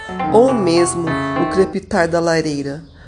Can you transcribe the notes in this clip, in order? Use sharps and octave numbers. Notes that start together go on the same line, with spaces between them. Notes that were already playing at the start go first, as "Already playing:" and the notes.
Already playing: A4
F#3
D#3 C4
C#3
C3 E3
F#4
C#3 A3
D#3 C4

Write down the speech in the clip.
ou mesmo o crepitar da lareira.